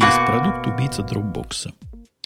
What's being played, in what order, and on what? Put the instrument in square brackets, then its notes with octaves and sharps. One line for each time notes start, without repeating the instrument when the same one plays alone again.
[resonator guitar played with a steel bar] B2 A#3 F#4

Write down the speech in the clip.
есть продукт убийца Dropbox.